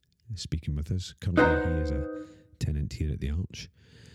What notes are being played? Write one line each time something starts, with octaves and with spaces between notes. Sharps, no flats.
D#4 B4 C5 F#5 A#5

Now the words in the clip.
speaking with us. Currently, he is a tenant here at the Arch,